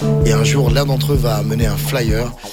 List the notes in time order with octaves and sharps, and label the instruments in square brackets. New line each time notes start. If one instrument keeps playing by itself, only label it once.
[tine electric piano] D3 A3